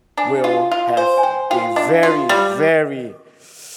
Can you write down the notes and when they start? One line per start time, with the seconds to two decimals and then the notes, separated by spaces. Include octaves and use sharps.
0.17 D4 G#5
0.44 F4
0.72 F4
0.97 C5 G#5
1.18 G#5
1.23 C5 G5
1.50 F4 G5
1.76 D4 D#5
2.03 F4
2.29 G3